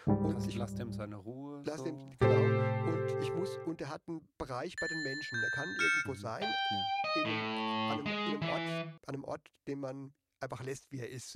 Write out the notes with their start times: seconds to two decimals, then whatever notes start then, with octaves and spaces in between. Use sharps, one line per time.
0.07 C#2 G#2 G3
2.21 A2 C3 G4 A4 C5
4.78 A6
5.34 G6
5.79 F6 G6 C#7 E7
6.43 G5
7.04 D#5
7.25 A2
8.06 G#3
8.42 E3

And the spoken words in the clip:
Und das ich lasse ihm seine Ruhe. Lass so. dem, genau. Mhm. Und ich muss, und er hat einen Bereich bei den Menschen. Er kann irgendwo mhm. sein, ja. in, einem, an einem, in einem Ort, an einem Ort, den man einfach lässt, wie er ist.